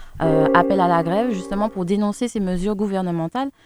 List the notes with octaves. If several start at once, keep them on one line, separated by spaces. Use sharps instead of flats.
C#4 G4 A#4 C5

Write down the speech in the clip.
euh, appellent à la grève justement pour dénoncer ces mesures gouvernementales.